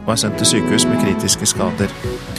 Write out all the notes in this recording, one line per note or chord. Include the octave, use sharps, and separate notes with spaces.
B1 E2 E4